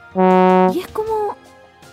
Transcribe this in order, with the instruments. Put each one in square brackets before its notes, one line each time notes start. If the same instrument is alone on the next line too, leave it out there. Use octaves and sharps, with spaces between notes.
[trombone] F#3